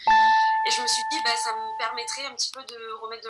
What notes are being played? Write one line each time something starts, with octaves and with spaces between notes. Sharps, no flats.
A5 A6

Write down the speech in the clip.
Ouais. Et je me suis dit, bah, ça me permettrait un petit peu de remettre de